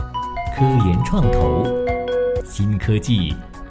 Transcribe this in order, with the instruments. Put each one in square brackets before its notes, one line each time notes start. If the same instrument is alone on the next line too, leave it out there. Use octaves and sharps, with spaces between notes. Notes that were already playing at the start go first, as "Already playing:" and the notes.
Already playing: [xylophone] D#6
B5
F5
[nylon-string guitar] C#3 [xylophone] G#5
[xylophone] D#6
B5
[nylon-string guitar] B2 [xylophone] B4
[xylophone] B5
B4
F5
B4